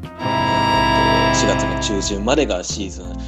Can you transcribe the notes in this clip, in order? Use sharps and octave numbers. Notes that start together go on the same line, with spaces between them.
G#2 C3 E4 A#5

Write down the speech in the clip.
えー、と4月の中旬までがシーズン。